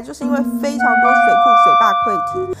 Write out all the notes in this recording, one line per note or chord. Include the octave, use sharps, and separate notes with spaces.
A#3 B3
F#5
F5 D6 F#6
F#4